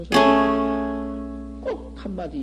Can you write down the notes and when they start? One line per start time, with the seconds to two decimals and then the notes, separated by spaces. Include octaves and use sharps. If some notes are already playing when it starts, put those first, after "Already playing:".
0.12 A3 C#4 G#4